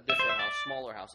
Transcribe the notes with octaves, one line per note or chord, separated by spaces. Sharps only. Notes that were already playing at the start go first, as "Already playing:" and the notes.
E5
C5
E5
D5